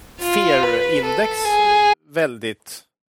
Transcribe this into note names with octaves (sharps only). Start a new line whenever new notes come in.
F4
B4
A4
G#4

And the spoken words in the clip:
Fear-index väldigt